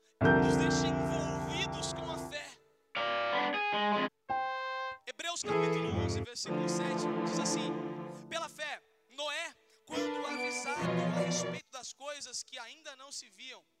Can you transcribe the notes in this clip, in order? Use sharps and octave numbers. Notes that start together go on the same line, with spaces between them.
C2 F2 D3 A#4 G6
D5 F5
B3 D4
G#4
G#3
F2 G#3
C5 G5
E3 G#4 A4
F2 G#2 C3
D3 E3 F3 A3
D4 A#4 B4
B3 D7
B2 E3 F3 F4 C#5 D#5
A#4 D5